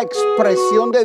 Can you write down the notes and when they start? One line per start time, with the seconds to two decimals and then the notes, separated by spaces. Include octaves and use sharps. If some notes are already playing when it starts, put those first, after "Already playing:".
Already playing: B4 C#6
0.15 G#4 F#5
0.36 B4
0.43 F#4
0.57 C#6